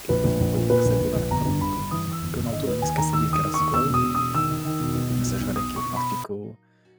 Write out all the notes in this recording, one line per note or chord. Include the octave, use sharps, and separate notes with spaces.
A#1 B4
A#1
A#1
A#2
A#2 B4
A#1
A#1
A#1
G1 A#5
G2
G1 B5
G2
E3 D#6
E3
E6
G1
G1
D#3 D#5
D#2 B4
D#2 G#5
D#3 A#5
D#2 E6
D#3 D#6
D#3
D#2 C#6
E1 E6
E1 D#6
E1
E1 D#6
D#3 E6
D#3
D#3
E1
B2
B1
B1
B1
B2 D#6
B2
C#6
B2
B5